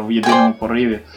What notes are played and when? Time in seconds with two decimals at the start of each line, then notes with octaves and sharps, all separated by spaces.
0.23 G#5
0.26 G5
0.29 D5
0.32 C5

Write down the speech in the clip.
в єдиному пориві.